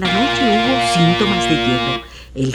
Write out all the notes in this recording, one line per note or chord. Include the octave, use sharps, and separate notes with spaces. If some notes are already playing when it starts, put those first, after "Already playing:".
A#3 F4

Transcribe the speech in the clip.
la noche hubo síntomas de hielo. El